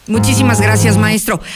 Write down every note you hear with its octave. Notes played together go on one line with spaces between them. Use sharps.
G#2
G#3
G#2
E3